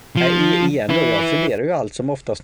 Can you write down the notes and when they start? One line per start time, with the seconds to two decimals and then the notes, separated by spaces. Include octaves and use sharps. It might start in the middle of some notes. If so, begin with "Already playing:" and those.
0.16 F3
0.90 E4 B4